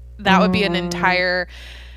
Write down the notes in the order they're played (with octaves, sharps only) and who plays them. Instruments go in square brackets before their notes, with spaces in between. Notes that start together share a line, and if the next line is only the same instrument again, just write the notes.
[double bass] F#3
F3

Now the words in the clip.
that would be an entire